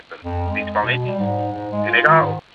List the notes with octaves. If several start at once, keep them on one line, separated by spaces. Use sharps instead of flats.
F2
G#3
B2
G3
G#2
G#2
G#3
F4
D#3
G#2